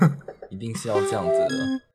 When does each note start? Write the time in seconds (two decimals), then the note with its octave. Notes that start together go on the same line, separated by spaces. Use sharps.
0.95 G4
1.25 E5
1.50 C4 G#6